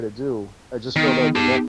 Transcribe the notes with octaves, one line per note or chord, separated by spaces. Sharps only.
D#3 B3 D#4 G#4
G4 A5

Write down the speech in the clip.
to do, I just filled out the deck